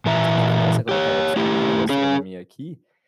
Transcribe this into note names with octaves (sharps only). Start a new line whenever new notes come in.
A#2 E3 E5 A#5
G4 C#5
A3 E4 G4
C#4 G#4